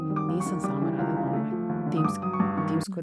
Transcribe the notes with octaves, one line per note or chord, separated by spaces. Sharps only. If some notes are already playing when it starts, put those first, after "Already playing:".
Already playing: F#2 C4 D#6
G3
D6
D#2
C#6
D#3
G3 D6
E3
C#2
C#3
A3
F3
D#2
D3
D#6
G2 D6
F#3 D#6
C#6
G2 D6
D#3 C#6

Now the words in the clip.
nisam sama radila, ovo je timsk, timsko